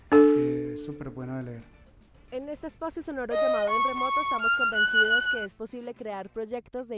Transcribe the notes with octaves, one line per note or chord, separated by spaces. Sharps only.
D4 A4
D#5
C#6
C#6
F6
F#6